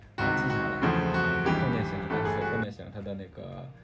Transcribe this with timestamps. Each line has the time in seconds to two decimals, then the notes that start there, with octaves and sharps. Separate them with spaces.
0.18 C#2 C3 D#3 F#4
0.50 F#4
0.82 E2 C#3 F3 A3 C4
1.14 F#4
1.45 G#1 G2 E3 G4
2.10 G1 G2 E3 A3 A4
2.25 G#4
2.41 F#4